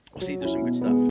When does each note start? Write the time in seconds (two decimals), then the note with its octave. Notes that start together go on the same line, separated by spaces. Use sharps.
0.21 F#3
0.41 C#4 E4
0.62 B2
0.81 G#3 B3